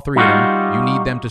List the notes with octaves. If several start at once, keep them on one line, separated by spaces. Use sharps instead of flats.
G3 D#4 F4 F#4